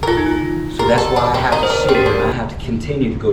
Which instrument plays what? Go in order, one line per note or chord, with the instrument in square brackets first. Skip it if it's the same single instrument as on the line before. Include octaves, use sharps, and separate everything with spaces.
[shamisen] A#4
[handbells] F4 [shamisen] A4
[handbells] D#4
F4
[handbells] G4 [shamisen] A#4
[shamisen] A4
D4
C4
[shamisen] D#4 [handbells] A#4
[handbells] C5
[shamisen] D4 [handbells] A#4
[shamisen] C4 [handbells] C5
[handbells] G4 A#4
[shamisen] D4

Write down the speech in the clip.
So that's why I have to sit here and I have to continue to go